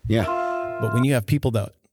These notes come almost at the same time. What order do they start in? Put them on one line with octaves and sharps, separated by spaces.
A#4 E5 F4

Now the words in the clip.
Yeah. But when you have people that,